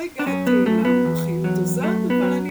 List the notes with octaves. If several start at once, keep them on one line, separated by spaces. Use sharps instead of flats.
D4
F#2 C#4
B3
F#2 A3
B3
E2
F#3
F#2 A3
B3
F#3